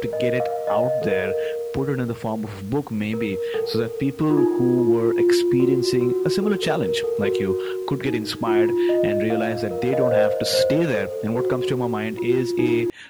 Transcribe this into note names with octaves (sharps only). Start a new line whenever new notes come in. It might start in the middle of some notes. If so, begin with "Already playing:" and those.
Already playing: A#4
D#5
F5
D#5
A4
A#4
A#4
A4
F4
D#4
F4
F4
F#4
F#4
A4
A#4
A#4
A4
F#4
D#4
F4
D#5
F5
A#4
F5
D#5
C#5
C5
C5
A4
F#4
F4
D#4
F4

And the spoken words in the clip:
to get it out there, put it in the form of a book maybe, so that people who were experiencing a similar challenge like you could get inspired and realize that they don't have to stay there. And what comes to my mind is a